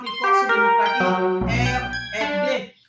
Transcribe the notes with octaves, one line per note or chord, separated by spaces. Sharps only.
C6
G4
A#4
G5
F#3
B1
G5
G#6
D4